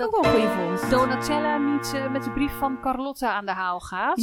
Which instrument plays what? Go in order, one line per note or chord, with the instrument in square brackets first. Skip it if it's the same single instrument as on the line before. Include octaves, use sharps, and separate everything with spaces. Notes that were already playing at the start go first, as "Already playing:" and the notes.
[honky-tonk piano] A#3 D4 [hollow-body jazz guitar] E5 C6
[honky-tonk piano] A#2